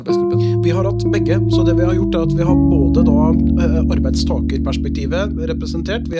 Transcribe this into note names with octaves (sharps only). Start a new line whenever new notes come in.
G3 F4
A2
A1
A1
G3 E4
A2
A1 E4
A1
G3
D3
D2 C#4
D2
G3 A#3
D3
D2
D2